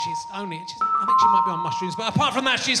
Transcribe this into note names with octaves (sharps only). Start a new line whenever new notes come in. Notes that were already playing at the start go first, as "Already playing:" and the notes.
Already playing: A#5
E6
D6
C6
A#5